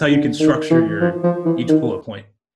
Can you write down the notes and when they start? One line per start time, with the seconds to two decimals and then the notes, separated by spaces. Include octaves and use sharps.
0.11 D3
0.40 D#3
0.70 E3
1.01 F3
1.24 F3
1.45 E3
1.69 D#3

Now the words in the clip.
how you can structure your each bullet point.